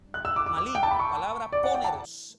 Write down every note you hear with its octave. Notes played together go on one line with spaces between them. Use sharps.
F#6
E6
D6
D6
D6
G5
A5
B5
C#6
D5
F#5
G5
A5